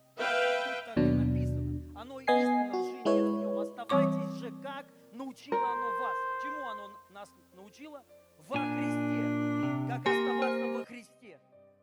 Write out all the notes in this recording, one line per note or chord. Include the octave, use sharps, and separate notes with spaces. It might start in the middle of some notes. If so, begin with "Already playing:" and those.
B4 E5 F5 G5
D#2 B2 F#3 D4
B3 D#5 G#5 C7
F#4
G#3 E4 B4 C#5
E3 G3 C4 C#5 C#6 D6
A#4 C5
A#2 D4 G#5
C3
A#3 G4 G#5
C5